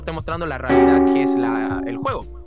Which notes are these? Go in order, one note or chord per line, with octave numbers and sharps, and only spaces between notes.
C#4 F#4 G4